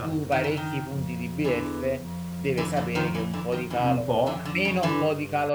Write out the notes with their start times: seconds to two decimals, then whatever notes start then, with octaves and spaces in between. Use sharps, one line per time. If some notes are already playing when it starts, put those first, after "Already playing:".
Already playing: F#2
0.32 D#3
0.44 E3
0.57 D#3
0.88 F2
1.44 E2 D3 E3
2.02 F2
2.57 D3 E3
2.76 D3 E3
2.95 D#3 F3
3.14 D3 E3
3.33 D3 E3
3.52 D#3 F3
3.70 E2 D3 E3
4.26 F2 D3 E3
4.45 D3
4.65 C#3
4.83 G2 D3 E3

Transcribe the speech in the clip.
esatto. parecchi punti di BF, deve sapere che un po' di Un calo, po', almeno un po' di calo